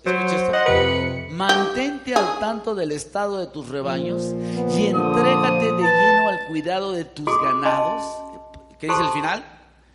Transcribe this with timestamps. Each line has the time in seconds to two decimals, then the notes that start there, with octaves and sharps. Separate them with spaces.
0.06 F#3 C5
0.53 C5 D#5 F#5
0.66 F2 C3 B4 C#7
1.49 G4
2.16 G#4
3.83 A#2 F3
4.55 B3
4.95 D3 D#6
5.83 B4 A5
7.27 F#4 G#4 A4 D#5 C6 D6
7.65 C#4 D#5 G#5 A5 C6
8.89 G4 A4 C5 A5 C6 C#6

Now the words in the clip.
escuche esto, mantente al tanto del estado de tus rebaños y entrégate de lleno al cuidado de tus ganados. ¿Qué dice el final?